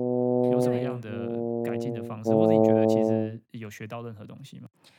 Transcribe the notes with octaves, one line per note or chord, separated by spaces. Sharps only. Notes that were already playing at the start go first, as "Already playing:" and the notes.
Already playing: B2
A#2
A2